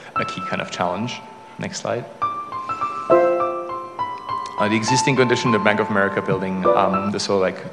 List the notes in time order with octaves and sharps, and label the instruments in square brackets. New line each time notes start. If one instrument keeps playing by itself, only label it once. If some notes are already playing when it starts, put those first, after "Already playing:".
[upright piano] E6
D6
C6
E6
D6
[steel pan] F4 C5 E5 [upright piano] E6
[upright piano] D6
C6
B5
C6
B5
A5
C6
C6
[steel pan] F4 B4 D5 [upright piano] D6
[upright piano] E6